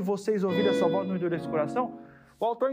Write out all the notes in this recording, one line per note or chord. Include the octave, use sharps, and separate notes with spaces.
A#2 G#3 C#4 E4 B4
C#3 E3 A#3 C#4